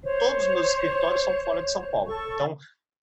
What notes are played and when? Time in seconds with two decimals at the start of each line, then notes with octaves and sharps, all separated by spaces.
0.04 C5 C#5
2.07 A4 C#6